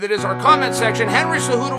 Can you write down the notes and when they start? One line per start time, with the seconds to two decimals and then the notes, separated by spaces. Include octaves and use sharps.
0.18 B2
0.48 F#3 C#4 F#4
0.78 B2
1.07 F#3 C#4 F#4
1.37 B2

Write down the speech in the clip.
that is our comment section. Henry Cejudo